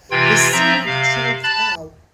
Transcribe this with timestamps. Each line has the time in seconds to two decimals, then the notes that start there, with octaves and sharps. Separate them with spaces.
0.11 C3 E3 F4 G5 G#6
0.53 F3 C4 E5 A#5 G6
0.86 C3 F5
1.43 A5 B5 F#6 A6